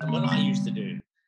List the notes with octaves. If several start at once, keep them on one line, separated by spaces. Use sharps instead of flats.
D#3
A#3
C#3
B3
G3